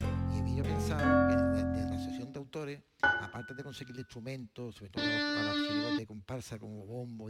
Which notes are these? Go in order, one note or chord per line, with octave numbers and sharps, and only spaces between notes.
F1 F3 C4 C5
F3 G#3 B3
C4 D4 G#6
F#6
D4